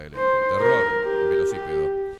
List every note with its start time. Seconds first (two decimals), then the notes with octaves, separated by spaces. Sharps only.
0.16 C5
0.60 A#4
1.05 G4
1.49 G4